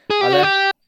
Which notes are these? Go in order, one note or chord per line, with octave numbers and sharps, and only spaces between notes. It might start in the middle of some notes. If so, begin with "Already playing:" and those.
G#4
G4
F#4
G4